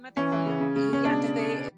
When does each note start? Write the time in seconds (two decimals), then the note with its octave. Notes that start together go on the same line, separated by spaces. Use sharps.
0.17 E3 C#4
0.32 E3
0.46 C#3
0.60 C#3
0.76 C#3
0.89 C#3 C#4
1.04 B2 D4